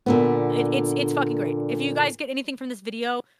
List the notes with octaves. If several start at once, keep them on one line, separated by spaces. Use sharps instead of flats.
A#2 D3 B3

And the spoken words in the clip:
it, it's it's fucking great. If you guys get anything from this video,